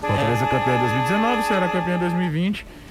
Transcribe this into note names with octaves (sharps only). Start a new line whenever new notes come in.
D4 G#4 G#5 A5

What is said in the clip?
Fortaleza é. campeão em 2019, Ceará campeão em 2020